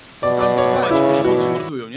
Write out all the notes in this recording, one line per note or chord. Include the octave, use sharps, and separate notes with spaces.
B2 D5
D5
C#5
B4
C#3 E4
B2 F#4